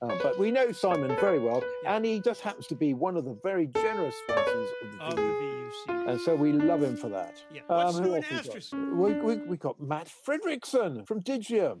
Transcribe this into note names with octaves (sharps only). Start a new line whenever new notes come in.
C#5
B4
C#5
A4
B4
C#5
B4
A4
D5
C#5
B4
G#4
F4
D4
C#4
D4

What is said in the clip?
um, but we know Simon very well, and he just happens to be one of the very generous sponsors of the Of the VUC. And so we love him for that. Yeah. What's who new in else we got? Asterisk? We, we, we got Matt Fredrickson from Digium.